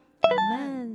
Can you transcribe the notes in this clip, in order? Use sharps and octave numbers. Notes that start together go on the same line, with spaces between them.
E5
B4
A5